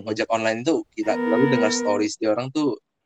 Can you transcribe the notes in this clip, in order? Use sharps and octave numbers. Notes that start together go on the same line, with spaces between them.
B3 A#4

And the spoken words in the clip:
Mhm. Ojek online itu gila. Kalau lu dengar stories dia orang tuh